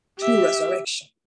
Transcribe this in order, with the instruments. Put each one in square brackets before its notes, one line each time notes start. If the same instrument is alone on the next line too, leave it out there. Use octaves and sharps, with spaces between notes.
[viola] G4 E5